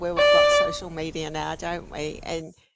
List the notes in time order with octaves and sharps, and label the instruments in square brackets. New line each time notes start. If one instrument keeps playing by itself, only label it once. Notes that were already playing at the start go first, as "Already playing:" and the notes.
[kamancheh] D5